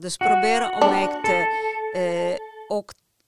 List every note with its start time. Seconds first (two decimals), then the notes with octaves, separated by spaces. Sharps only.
0.21 F#4
0.81 D4
1.24 A4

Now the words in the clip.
Dus proberen om echt ook